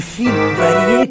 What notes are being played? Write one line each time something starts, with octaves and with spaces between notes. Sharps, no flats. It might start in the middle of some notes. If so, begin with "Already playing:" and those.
G#2 D#3 D6 B6 E7
F#4 B4 E5